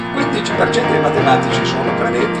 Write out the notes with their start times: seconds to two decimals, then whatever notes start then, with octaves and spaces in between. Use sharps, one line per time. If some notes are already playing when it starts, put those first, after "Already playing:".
Already playing: C2 A#2 F3
0.17 C2 A#2 F3
0.50 G#1 F#2 D#3 A#3
0.83 G#1 F#2 D#3 A#3
1.17 C2 C3 F3 A#3
1.50 C2 C3 F3 A#3
1.84 G#2 F3 A#3
2.18 F3 A#3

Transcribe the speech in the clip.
15% dei matematici sono credenti,